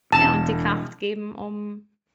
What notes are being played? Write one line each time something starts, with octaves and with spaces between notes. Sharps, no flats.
E1 A5